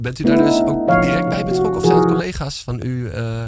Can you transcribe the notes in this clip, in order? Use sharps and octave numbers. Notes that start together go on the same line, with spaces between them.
A3 B3 E4
D4 D#4
D3 F3 C#5 F5
C3
F#4
C3 E3 F3 F#4 G#4 A#4